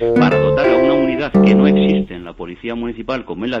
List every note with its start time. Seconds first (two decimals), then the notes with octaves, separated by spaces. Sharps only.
0.01 A#2
0.16 D#3 B3
0.31 D2 A4 C5
0.64 E4 F4 G4
1.34 D2 G3